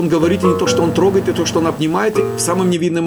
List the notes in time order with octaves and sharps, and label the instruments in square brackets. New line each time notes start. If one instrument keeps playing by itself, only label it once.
[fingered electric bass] F#2 [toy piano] C5
[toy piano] F#4 A#4 C#6
[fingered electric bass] F#2 A#2 [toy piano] C#4 B4
[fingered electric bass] A#2 [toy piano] G4 A4